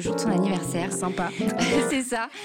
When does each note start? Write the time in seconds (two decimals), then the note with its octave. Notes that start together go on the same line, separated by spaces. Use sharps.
0.05 F3 C#4 D4 A4 A#4 C5
0.27 F3 C#4 D4 E4 F4
0.65 C3
1.39 G3 A3 B3 A4 E5
1.57 F3 A#3 E4 C5 F5
1.72 G#4 A#4 B4 D5